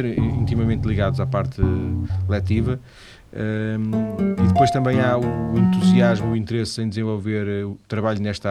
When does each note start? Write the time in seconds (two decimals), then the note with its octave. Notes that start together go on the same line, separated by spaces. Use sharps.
0.18 D#1 G2 C#3 C#4
1.07 C3
1.62 F2 B2 A#3 D4
2.10 F#2
2.57 D2 G2
3.93 A3
4.19 G3
4.38 F#2
4.56 F5
4.93 A2
5.22 D#2
5.56 F#3
5.81 F#3
6.19 D#2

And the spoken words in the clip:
intimamente ligados à parte letiva. Um, e depois também há o entusiasmo, o interesse em desenvolver eh, o trabalho nesta